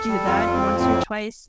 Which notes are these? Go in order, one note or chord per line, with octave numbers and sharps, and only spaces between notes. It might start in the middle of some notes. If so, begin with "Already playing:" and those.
Already playing: A4
G3
F2 F4
F2
C4
F2
A2 C4